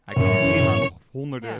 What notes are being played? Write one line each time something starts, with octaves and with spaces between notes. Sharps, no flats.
F#2 C#5
C#3 E3
F#2